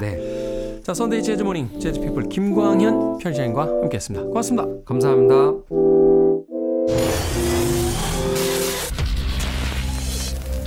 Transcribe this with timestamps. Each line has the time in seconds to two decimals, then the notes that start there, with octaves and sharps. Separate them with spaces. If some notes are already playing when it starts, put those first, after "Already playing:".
0.12 B2 A3 E4 G4 C5
0.92 F3 B3 D4
1.71 A2 G3 D4
2.51 B2 A3 C4 E4
3.30 B3 F4 B4 D5
4.11 B2 G3 D4 G4 D5
4.90 B3 E4 G4
5.71 E3 B3 D4 G4
6.50 B3 E4 A4 C5
7.29 F3 B3 F4
8.09 F3 C4 G4 C5